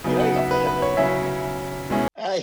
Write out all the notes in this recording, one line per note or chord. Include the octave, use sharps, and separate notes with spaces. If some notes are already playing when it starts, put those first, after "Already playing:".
C#3 F#3 B3 D#4
F#5
E5
B4
B4
C#5
C#3 F#3 C#4 E4 E5
B2 G#3 C#4 E4